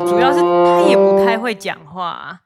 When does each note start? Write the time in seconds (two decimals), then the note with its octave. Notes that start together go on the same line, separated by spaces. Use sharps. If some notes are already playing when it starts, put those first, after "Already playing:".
Already playing: F3
0.35 F3
0.80 G3